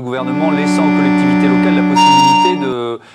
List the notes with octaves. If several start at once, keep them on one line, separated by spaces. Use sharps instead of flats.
F#3 D4
A#5